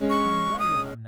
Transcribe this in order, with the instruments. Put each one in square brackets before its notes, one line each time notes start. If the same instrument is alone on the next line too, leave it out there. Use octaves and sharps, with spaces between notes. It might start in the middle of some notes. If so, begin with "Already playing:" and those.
Already playing: [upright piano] G#3 C#4
[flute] C#6
D#6